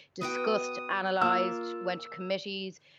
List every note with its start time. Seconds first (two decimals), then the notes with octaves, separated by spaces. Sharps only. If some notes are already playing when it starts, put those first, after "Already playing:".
0.21 B3 F#4 G5 D#6
1.21 A#3 F4 E6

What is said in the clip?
discussed, analysed, went to committees,